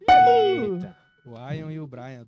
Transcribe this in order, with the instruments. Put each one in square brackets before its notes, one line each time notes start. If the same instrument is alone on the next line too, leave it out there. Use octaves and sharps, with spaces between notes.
[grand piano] F#5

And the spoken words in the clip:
Eita. O Ion e o Brian.